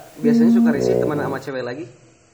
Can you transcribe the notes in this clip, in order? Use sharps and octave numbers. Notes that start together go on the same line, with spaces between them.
A#3
B1
G#1